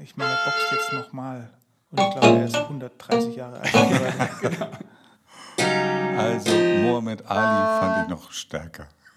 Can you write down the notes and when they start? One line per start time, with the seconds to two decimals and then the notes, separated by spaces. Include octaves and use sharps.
0.19 A4 F5
1.98 G3 C#6
2.22 A#2 G#3 C#4 F4 E5 D#6
2.54 D4
3.12 A#3
3.74 A2 B3 C#4 D4 G#5
5.58 C#3 F#3 G3 D#4 G4
6.46 F3 D#4 G4
7.33 A3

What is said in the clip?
Ich meine, er boxt jetzt nochmal. Und ich glaube, er ist 130 Jahre alt genau. Also Mohammed Ali fand ich noch stärker.